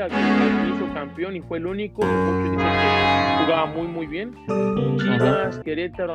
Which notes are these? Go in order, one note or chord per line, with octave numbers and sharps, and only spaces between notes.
G#3 A3 B3 C#4 F#4 G#4
C#4
F#2
G#2 C#3 G#4
B2 G3 A4 D5 D#6
C#3 G3 A#3 B3
F6 F#6 A6
A4 C5 D#5 E5 A5
B2